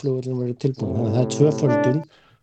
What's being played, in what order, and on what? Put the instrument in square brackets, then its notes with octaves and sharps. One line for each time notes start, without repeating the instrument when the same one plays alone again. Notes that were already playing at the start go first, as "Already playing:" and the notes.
[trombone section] A2 C3
[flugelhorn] D4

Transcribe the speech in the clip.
flugvöldin verið tilbúin. Þannig að það er tvöföldun